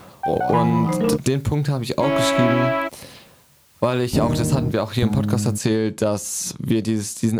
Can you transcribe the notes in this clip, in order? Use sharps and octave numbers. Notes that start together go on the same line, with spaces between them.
G5
F#5
E3 G#5 B5
F#3 D#4 C5
A3 D4 A#4
C#4 E4
G1 D#2 D#3 D4
G#2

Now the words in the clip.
und den Punkt habe ich auch geschrieben, weil ich auch, das hatten wir auch hier im Podcast erzählt, dass wir dieses, diesen